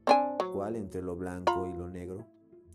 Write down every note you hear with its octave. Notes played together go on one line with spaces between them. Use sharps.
C4 D4 G#5
F#3
F4 A#5 B5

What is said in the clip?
¿Cuál entre lo blanco y lo negro?